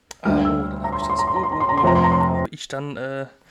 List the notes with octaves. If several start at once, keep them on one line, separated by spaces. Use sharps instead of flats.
D2 D3 G3 A#3 F6
E6
A#5
C6
A#5
C6
A#5
C6
A#5
C6
A#5
C6
A#5
C6
F1 F2 C3 A#5
C6
A#5
C6
A#5